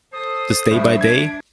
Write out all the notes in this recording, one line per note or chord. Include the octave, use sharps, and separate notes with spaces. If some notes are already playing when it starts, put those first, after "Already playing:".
A4 C5 D#6
G2 G3 E5
D4 G#6 D7